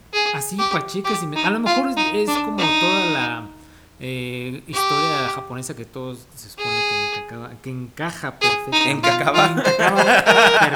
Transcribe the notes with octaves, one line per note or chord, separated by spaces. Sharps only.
G#4
G4
G4
D#4
F4
D#4
D4
D#4
G4
G#4
G#4
D#4
F4
F4
C5
C5
A#4